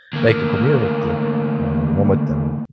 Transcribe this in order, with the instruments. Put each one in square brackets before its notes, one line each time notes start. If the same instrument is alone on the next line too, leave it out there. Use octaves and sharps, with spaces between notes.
[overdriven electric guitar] D2 A#3